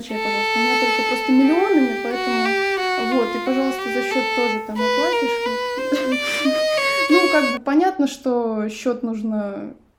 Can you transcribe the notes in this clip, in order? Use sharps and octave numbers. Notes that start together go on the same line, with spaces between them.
A4
G4
F#4
G4
F#4
F4
F#4
G4
A4
B4
A#4
B4
C5
D5
D#5
C#5
C#5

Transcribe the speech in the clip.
чай, пожалуйста, у меня только просто миллионами, поэтому вот, и, пожалуйста, за счет тоже там оплатишь, вот. Ну, как бы понятно, что счет нужно